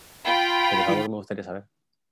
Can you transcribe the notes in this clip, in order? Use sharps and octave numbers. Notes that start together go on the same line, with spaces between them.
F4 G5 B5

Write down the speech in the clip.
pero es algo que me gustaría saber.